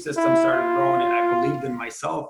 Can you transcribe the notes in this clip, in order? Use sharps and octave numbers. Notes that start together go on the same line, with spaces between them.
E4
F4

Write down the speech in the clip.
system started growing and I believed in myself